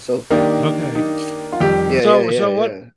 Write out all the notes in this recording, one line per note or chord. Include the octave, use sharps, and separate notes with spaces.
D#3 A#3 D4 D#4 G4
D#4
F4
F2 D#3 G3 G4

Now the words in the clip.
So, Okay. yeah, So- yeah, yeah, so what- yeah.